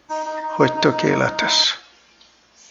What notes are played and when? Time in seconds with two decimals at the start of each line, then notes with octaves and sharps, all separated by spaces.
0.10 D#4
0.26 D#4
0.43 D#4
0.59 D#4
0.76 D#4
0.91 D#4
1.09 D#4
1.25 D#4
1.40 E4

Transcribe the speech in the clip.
hogy tökéletes,